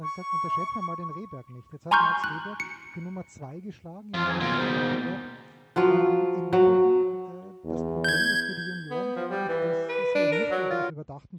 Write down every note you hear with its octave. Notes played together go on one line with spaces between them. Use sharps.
C#6
G#5 A#5 C6 C#6 F6 G6
F#6
C#7
F2 F4
G#2 F#3 G#5
D#2 B2 F4
G#2 C#3 G3
F3 F#3 F4
F#3
E2
G6 G#6
B3
F3
G3
E3
B4
D4
A#4
F#3
F4